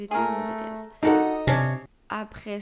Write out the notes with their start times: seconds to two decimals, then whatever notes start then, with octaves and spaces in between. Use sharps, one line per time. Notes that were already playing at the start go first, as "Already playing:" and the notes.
0.11 A3 G#4 A#4
1.03 D3 D#4 F#4 A4 D#5 F#5
1.47 C3 C#4 D4 C#5